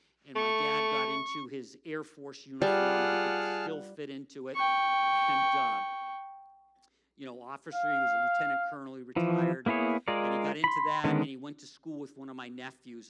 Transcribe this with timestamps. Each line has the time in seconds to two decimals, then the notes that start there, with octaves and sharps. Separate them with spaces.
0.36 A3 C#6
2.62 G3 F4 G#4 F#5 A5 F6
4.55 G5 C#6
7.73 F5
9.16 E3 F3
9.66 A#3 B3 E4 G#4 C#5
10.08 G#3 F4 G#4 A#4 D5
10.64 B5 C6
11.04 D3 D#3 G#3 B3 C#4